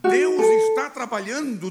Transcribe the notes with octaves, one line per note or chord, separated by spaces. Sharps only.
F#4
A4